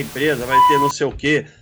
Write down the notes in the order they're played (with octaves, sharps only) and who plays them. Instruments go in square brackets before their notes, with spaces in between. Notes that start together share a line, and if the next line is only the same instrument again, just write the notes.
[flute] B5